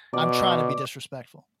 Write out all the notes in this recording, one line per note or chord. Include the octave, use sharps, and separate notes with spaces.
B2 D5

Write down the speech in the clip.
I'm trying to be disrespectful.